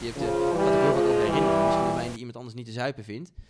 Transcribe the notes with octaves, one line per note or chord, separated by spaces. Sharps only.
C#3 F3
E3 G3
F3 G#3
E3 G3